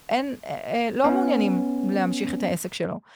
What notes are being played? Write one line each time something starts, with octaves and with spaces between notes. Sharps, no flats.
B3 C#4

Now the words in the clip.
אין אה, לא מעוניינים להמשיך את העסק שלו.